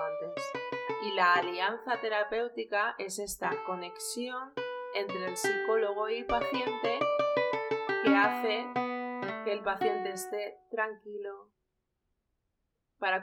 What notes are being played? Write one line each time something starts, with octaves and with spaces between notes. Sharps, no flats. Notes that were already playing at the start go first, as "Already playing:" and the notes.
Already playing: D5
C#5
B4
B4
A4
G4
A4
C#5
G4
A4
B4
C#5
A4
G4
D5
C#5
B4
A4
C#5
D5
D5
B4
A4
A4
G4
C#4
B3
B3
G3
A3
F#4